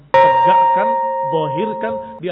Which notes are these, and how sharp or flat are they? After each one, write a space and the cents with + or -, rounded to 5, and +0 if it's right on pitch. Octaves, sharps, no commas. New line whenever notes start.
C5 +35 A#5 +0